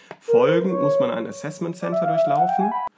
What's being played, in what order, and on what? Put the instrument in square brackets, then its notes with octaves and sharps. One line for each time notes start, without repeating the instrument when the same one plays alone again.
[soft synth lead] A#4
B4
C5
C#5
D5
E5
F5
E5
F5
F#5
G5
G#5
B5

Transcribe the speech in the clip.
Folgend muss man ein Assessment Center durchlaufen